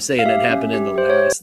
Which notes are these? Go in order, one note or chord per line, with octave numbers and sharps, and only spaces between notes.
F5
G4 E5
C#4
G4
G4 C5
C#5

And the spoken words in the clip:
saying it happened in the last